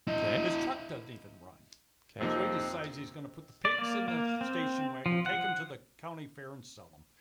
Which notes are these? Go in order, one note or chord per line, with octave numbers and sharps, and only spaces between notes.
E4 D#5
F2 C3 A#3 C4 D#4
D5
A#3
A#3
C4
F3
F#5